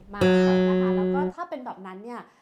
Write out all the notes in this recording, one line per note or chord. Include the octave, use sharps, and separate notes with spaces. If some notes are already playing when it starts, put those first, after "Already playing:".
F#3